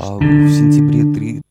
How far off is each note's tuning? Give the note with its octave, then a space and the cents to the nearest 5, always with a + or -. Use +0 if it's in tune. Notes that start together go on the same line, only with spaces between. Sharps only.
D3 +15 D4 +0